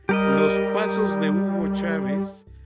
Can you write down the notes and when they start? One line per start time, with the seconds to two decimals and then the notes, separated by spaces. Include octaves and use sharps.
0.09 G3 G4 A#4 D#5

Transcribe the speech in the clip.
los pasos de Hugo Chávez